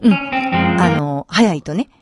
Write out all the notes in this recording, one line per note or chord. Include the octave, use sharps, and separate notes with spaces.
C#4
C4
F#2 F3 G#3 C4
A#3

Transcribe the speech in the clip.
うん。いあの、早いとね。